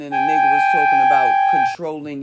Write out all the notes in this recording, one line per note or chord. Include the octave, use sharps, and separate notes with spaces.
G5 G#5